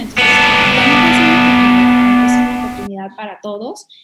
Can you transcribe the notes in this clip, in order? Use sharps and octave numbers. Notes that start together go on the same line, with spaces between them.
B3 D4